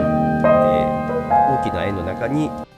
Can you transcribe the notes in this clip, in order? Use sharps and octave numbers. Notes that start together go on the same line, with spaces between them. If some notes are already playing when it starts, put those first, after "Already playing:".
Already playing: F1 D#2 D#3 G3 C4 D#5 G5
C5 D#5
B4
F5 G#5